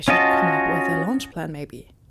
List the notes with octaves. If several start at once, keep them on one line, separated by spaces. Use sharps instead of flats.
C#4 F4 F#4 D#5 A5